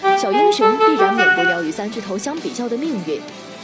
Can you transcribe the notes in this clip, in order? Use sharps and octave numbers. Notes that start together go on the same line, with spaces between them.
G4
G#4
A4
A4
G4
F#4
F#4